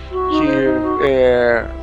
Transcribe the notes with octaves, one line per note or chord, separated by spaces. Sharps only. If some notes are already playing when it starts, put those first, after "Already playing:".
F#4
D#4
C5
D#4
F#4